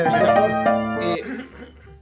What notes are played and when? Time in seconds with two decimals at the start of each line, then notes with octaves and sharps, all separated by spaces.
0.05 A2 G5
0.13 F5
0.20 D#5
0.28 D5 F5
0.36 A3 D#5 G5
0.66 A2 D5 F5
0.96 A3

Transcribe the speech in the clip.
doctor, eh,